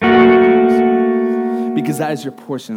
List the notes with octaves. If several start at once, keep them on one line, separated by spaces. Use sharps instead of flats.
A3 A#3 F#4